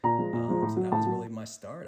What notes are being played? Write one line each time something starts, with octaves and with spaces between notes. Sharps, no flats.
A#2 A#5
F3 G#3
A#2
F3 G#3
A2
F#3
A2 A5
F#3